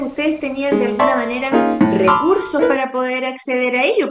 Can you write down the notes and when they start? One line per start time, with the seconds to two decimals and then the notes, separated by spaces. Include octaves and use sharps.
0.72 G#3
0.99 D5 E5 A5 C6 C#6
1.52 A#3 C#4 D#4 F4 G#4
1.81 A2
2.07 A5 B5 C6 D6 E6 F6
2.59 E4 A#4 B4